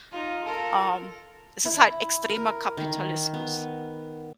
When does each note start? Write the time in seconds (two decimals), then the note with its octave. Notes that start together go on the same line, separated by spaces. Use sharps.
0.11 D#4 F4
0.45 F4 A4 A#4
1.65 E4
2.29 A#4
2.77 D#3
3.34 B3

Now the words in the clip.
Ähm, es ist halt extremer Kapitalismus.